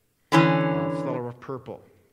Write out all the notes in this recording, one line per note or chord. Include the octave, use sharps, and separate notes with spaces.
D3 E3 C#4